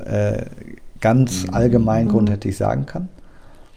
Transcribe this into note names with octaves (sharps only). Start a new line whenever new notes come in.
B2
F#2
C2
C2
D#2
G#3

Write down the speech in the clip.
äh, ganz allgemein grundsätzlich sagen kann.